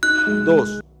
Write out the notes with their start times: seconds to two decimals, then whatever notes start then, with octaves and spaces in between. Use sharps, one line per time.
0.03 D#4 F#6
0.27 G#3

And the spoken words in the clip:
2.